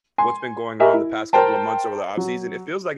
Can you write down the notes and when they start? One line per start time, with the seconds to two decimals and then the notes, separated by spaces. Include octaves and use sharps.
0.18 G#5 C6
0.79 G4 A#4 D#5 E5 G#5
0.94 E4
1.33 A#4 C5 G5 A5
2.17 F#3